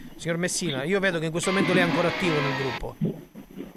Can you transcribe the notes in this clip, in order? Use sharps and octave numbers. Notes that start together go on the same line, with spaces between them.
C5 D5
B2
C#3 E3
B2 D#4
C4 E4
F2 A#5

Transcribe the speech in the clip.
signor Messina. Io vedo che in questo momento lei è ancora attivo nel gruppo.